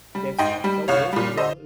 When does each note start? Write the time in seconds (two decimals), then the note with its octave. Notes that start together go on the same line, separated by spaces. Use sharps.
0.15 G3
0.39 G#2 D#5 G5
0.64 G3
0.88 C2 C#5 F5
1.13 A#2 G3
1.37 C5 D#5